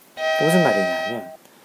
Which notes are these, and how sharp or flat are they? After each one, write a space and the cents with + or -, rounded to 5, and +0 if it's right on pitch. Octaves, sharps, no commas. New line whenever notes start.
D#5 +40 G5 +0